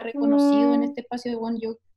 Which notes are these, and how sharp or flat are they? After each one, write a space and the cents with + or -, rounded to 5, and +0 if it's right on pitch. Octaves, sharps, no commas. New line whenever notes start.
C#4 +45